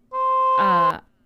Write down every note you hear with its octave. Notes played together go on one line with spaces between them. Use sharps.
C5